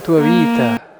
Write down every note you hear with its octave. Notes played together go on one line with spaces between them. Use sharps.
A#3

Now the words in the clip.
tua vita.